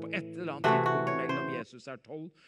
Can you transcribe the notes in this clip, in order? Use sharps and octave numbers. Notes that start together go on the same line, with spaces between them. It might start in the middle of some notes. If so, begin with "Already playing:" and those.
Already playing: A2 E3
C3 E3 A3 F#4
F#4
C#5
C5